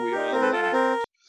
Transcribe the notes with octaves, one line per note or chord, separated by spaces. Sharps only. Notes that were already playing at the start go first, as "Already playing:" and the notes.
Already playing: A#4
D#4 G4
C4 A#4
A4 B4
F4 A4
A4
C4 A#4